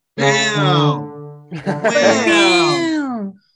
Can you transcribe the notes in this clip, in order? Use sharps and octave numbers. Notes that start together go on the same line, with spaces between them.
C#3
D3
D3
A2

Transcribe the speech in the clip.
¡Pam! ¡Pam!